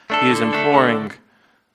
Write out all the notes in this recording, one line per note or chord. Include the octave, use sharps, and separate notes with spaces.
A3 D4 A4
D3
A3 D4 A4
D3